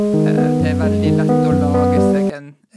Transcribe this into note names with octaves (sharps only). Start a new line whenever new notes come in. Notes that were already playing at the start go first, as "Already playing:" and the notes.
Already playing: G#3
D#3
B3
F#2
G#3
D#3
B3
F#2
B3
G3